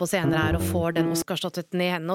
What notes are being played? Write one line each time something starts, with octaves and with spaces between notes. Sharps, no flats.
C#3 E3
D#3
G#2
E2
F#2
E3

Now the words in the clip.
på scenen her og får den Oscar-statuetten i hendene.